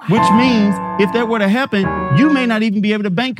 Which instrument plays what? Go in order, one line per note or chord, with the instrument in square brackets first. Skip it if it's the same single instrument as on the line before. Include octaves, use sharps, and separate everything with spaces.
[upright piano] A1 F#2 [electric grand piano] A5 C6
[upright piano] D#2 G3 G#5 [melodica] C#5
[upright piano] F#3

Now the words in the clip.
Which means if that were to happen, you may not even be able to bank